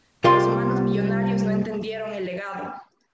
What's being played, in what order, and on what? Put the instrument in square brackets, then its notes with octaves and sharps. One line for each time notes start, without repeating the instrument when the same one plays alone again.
[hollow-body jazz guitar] C2 G3 F4 A#4 F5 C6